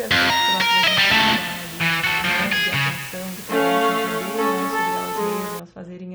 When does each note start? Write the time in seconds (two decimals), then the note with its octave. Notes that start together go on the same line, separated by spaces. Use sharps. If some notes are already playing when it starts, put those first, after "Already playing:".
0.11 F2
0.30 A#5
0.61 A#4
0.84 E4 D#5
0.98 G3
1.11 C#2 A3
1.81 E3
2.04 F#4 A4
2.25 A2 F3
2.52 G#4
2.73 C#3
3.50 A3 C#4 F5
4.36 C#4 A4
4.72 A4
5.14 G#3